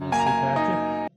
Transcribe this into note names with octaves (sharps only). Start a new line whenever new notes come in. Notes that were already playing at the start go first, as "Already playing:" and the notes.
Already playing: F#2
A#3 G#5
A#5
G#5
D#4